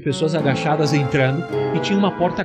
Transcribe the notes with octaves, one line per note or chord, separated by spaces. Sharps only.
F#3
E3 A3 C4 C#4 C5
F5
C3 D#4 E4 G#4
A#3 B4
B2 E3 F3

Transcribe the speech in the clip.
pessoas agachadas entrando e tinha uma porta